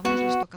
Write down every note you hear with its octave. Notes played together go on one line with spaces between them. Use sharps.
B3 F#4